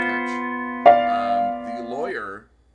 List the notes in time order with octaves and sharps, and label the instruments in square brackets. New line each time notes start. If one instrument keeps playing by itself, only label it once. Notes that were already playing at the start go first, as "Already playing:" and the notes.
Already playing: [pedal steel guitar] B3 F4 C5
[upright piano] D5 F5